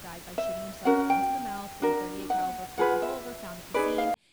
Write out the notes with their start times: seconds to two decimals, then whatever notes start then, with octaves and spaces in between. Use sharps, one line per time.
0.38 E5
0.85 C#4 F#4 A#4 F#5
1.10 G5
1.82 D4 F#4 A#4
2.30 F#5
2.78 F4 G#4 B4 F#5
3.02 E5
3.74 D#4 G#4 B4 D5
3.98 F5